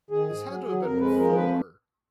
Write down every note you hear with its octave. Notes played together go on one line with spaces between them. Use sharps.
D#3 G#4
G#2
F#3
F#3
F2 A#4
G#3 B4
F3 A#4
F2 B4